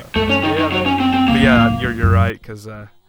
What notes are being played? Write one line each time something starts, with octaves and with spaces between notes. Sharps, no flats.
F#2 A3
C#4
D#3
D#3
F#3
C#4
C4
C4
C3 A#3
A#2
A2
F#2
F2
F#2